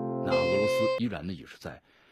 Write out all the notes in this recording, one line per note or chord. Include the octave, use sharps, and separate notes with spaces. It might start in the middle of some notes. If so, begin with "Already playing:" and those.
Already playing: C3 A3 C4 F4
C5